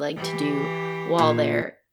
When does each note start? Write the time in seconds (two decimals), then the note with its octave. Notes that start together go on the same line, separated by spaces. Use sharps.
0.16 E3 G4
1.18 A#2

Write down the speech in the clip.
like to do while there